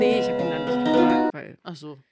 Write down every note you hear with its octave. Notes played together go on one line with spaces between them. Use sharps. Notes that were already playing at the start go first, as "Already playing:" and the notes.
Already playing: G#3 B3 B4
C#3
C#3
B3
D#4
B3 F4
F#4